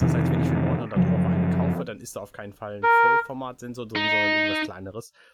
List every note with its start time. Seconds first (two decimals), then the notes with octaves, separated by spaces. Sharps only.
0.01 F2 C3 D#3 E3
0.96 F#2 C#3 F3 F#3
2.83 A#4
3.96 D#4